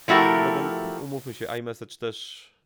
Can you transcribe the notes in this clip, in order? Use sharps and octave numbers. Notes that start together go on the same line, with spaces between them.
F3 A3 E4 F#4 G4 A#4